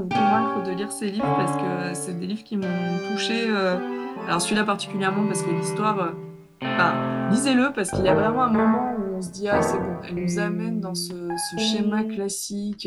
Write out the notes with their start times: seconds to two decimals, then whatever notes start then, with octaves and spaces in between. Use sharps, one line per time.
0.11 C#4 G4
1.20 D3 C#4
2.62 G3 C4 D5 G5
3.71 B3 G4 G#5 G6
3.87 B5 E6
4.04 C4
4.16 F3 G#3 A4 C#5 A5 D#7
4.41 F5 G#5 A6
4.81 D3 E3 G3
6.62 C3 A3
7.89 G1 G5
8.08 D#3 A3 G5
8.54 G#3 A3
9.52 F2 D#3 A3 B3 G4 C#5
10.17 F3
11.30 G#5
11.57 A3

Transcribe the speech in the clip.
vous convaincre de lire ces livres parce que c'est des livres qui m'ont touché. alors celui-là particulièrement parce que l'histoire... lisez-le parce qu'il y a vraiment un moment où on se dit ah c'est bon, elle nous amène dans ce, ce schéma classique,